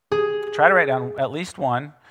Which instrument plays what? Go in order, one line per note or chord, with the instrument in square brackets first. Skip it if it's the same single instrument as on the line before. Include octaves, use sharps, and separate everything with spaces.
[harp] G#4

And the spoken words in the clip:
try to write down at least one,